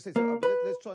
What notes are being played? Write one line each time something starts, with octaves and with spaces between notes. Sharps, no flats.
A#3
B4